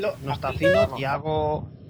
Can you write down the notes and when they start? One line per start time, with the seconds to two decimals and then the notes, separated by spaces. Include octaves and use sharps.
0.63 C#5
0.74 E5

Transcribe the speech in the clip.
no está fino, Tiago